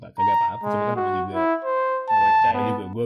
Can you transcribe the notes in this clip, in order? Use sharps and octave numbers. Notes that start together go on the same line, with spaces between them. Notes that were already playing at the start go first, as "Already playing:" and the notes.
A#5
G#3
F#4
E4
C5
A5
B3